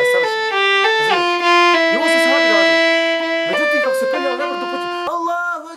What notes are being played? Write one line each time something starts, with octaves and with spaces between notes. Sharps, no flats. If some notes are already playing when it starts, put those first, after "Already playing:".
Already playing: B4
A4
G4
A4
F4
F4
E4
E4
E4
D5
C5
F4
F4